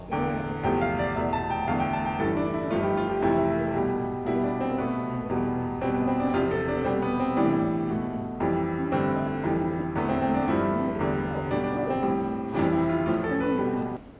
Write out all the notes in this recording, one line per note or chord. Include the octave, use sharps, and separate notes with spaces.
E2 D3 A3 G5
E2 C3 F3 A3 G5
F5
D5
E2 B2 A3 E5
A5
G5
E2 D3 A3 F5
G5
A5
G5
G2 E3 A3 A4
D4
E4
G2 F3 A3 F4
G4
F4
G4
F2 C3 E3 A3 E4
B2 G3
B2 G3 E4
D4
C4
B2 A3 B3
E2 B2 G3
B2 G3 C4
B3
C4
D4
E2 C3 F3 F4
A4
D4
B2 G3 C4
B3
C4
A2 E3 G3 D4
B2 A3
F2 E3 G3
G2 D3 A3 C4
F2 E3 G3
E2 D3 A3 B3
C4
C4
D4
G2 F3 A3 E4
E2 D3 G3
B2 G3 D4
D4
D4
C4
A2 G3
F2 E3 G3 D4
E4
F4
A2 F3 A3 F4
A4
B4
B2 G3